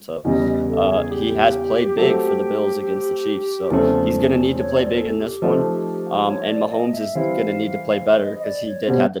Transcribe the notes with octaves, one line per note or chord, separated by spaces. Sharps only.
E2 C#3 E3 G3 D#5
A4
G#4
G4
F#3 A3 C4
E2 C#3 F3 A3 C4 F4
C#5
D5
A#4
A4
G4
F3 A3 C4 D#4
C#5
D5
D5
D#5
E5
E3 G3 C4 E4 F5
D#5
D#5
D5
C#5
B2 G3 C4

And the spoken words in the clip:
So uh, he has played big for the bills against the chiefs. So he's going to need to play big in this one. Um, and mahomes is going to need to play better because he did have the